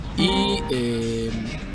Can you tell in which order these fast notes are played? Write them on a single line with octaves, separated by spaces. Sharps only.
G3 G4 A#4 C4 A#3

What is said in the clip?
y eh,